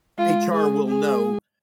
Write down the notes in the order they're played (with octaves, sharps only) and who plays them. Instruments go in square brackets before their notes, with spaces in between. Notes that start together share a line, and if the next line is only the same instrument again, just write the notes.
[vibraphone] G#3 [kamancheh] F4
[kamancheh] G#4
G#4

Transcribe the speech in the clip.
HR will know